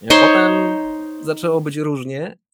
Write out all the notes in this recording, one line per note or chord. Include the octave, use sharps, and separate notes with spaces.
D#4 C5 C#5 C6